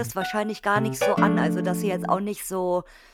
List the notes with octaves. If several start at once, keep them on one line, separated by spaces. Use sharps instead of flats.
F#5
C3
B4 C#5 D5 G5 G#5
F3 A3 D4